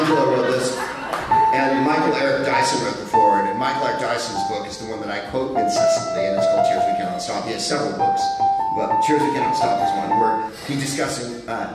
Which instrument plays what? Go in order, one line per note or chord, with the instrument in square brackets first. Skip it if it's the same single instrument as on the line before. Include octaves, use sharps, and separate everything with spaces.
[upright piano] A#5
A5
A#5
A5
G5
F5
E5
E5
D5
E5
F5
F5
G5
G5
G5
A5
A5
A#5
A5
F5
G5
A5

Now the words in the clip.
wrote this, and Michael Eric Dyson wrote the foreword. And Michael Eric Dyson's book is the one that I quote incessantly, and it's called Tears We Cannot Stop. He has several books, but Tears We Cannot Stop is one where he discussing, uh,